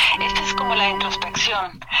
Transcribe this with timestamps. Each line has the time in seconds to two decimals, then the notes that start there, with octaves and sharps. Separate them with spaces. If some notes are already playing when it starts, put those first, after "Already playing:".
0.14 G3 B5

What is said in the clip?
esta es como la introspección